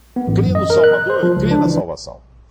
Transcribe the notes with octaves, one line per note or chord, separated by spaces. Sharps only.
B3
A1
F#2
D#5
A#4
F#6
C5
F3
C#2
D4
E3